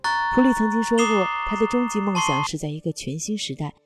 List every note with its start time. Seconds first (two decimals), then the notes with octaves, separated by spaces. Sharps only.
0.04 A#5 C#6 F#6 A6
0.98 D6 D#6 C7 E7 F7 G7
2.15 A5 C6 C#6 C7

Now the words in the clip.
普利曾经说过，他的终极梦想是在一个全新时代